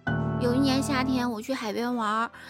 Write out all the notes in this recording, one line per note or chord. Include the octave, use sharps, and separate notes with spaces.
D#1 A#2 A3 F#6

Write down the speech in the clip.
有一年夏天，我去海边玩，